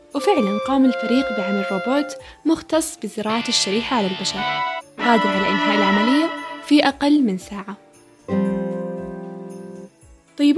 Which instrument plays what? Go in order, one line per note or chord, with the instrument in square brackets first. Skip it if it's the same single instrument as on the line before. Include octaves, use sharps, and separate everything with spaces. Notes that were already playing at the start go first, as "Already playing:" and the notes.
[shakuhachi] C5 [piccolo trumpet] D6
[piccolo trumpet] F5
[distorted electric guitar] D2 D4
[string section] E5 B5 [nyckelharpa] F#5
[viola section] D4 E5 B5
[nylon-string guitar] F3 G3 C4 G4 C5